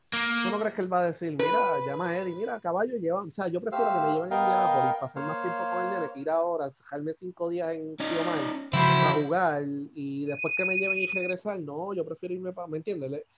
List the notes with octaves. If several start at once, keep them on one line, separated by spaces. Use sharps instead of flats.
A#3
B4
A3 G4 C5 F5 E6
B3 A#4 D#5 F5 G5
A#3 C5 C#5 F5
C#4 D#4
C#3 E3 F3 E4 F#4 C5 B5
D#7